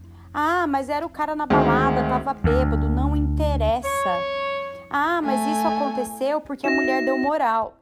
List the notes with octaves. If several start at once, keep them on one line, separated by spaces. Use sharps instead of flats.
D2 D#3 G#3 C4
D2
C#5
A3 G#5
D#4 F#4 E5 A#6 E7